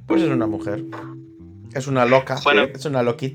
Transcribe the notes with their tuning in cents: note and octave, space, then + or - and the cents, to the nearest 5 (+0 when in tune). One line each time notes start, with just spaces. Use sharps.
E4 -10 G#4 -5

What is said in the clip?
pues es una mujer. Es una loca. Bueno, es una loquita.